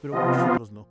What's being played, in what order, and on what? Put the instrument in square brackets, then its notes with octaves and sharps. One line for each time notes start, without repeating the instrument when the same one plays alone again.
[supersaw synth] C3 F3 B3 F4 D#5